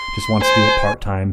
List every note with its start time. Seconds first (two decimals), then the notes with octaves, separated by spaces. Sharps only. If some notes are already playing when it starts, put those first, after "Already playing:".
Already playing: C6
0.41 C5 G#5